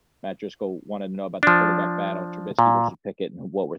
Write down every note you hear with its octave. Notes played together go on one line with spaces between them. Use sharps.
F3 D4
A#2